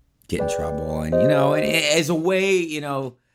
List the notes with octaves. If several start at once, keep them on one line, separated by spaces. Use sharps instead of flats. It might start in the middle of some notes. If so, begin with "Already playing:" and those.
G#4 B4 D5 G5
G4 C5 D#5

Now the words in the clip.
get in trouble, and you know, and as a way, you know.